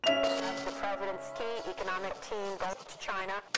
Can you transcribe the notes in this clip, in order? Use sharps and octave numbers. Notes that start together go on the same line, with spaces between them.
C#4 E5 F7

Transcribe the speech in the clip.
The president's key economic team goes to China.